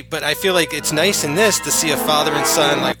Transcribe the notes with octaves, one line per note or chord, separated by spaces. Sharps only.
B4
A2 D#3 G#3 F6
A#5 C6 E6 G#6
A3 B3 C4
E4 G#4 A#4 E5 G5 C#6
E3 F3 G3 D#4 C7 D#7